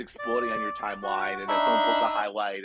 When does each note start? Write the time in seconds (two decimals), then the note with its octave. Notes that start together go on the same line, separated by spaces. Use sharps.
0.19 D5
1.03 F#4
1.48 D4 D#4 E5 B5